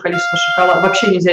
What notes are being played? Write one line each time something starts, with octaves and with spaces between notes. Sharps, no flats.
F5